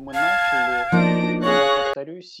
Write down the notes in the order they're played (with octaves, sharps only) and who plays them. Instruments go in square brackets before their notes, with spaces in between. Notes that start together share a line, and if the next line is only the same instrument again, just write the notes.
[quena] F5 [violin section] A5 G#6
[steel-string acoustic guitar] F3 A#3 D#4 [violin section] D4 A#6 D7
[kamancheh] G#4 C#5 [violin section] F5 F#6 A#6 [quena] C#6